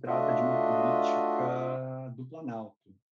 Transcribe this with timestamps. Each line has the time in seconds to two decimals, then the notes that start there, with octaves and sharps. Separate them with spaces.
0.07 A3 D4 F4 F#4 D#5 E5